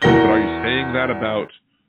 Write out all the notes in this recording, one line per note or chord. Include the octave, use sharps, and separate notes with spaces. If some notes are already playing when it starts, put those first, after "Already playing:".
E2 F#4 A#4 F#5 A#6 G7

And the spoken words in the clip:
but are you saying that about